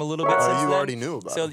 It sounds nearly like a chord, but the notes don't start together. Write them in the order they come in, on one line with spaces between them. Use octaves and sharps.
C#5 E5 A#4 F#5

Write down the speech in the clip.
a little bit. Oh, since you then. already knew about So it.